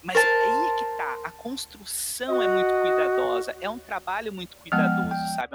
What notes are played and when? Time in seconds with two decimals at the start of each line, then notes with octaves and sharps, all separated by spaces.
0.15 A#4 C5 A5
2.29 F#4 D#5
4.72 F3 G#3 B3 F#5 G5 F6
5.11 G5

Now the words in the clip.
Mas aí é que tá, a construção é muito cuidadosa, é um trabalho muito cuidadoso, sabe?